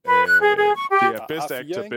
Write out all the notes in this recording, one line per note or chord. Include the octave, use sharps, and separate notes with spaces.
B4
F#6
G#4
G#4
C#6
G4